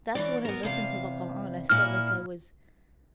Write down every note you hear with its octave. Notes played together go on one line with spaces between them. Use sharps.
E3 C#4 D5
B3 A#4
E2 C3 F5
A#2 E4 F6